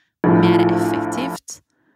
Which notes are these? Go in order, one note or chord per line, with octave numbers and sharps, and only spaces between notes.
A#1 A2 F3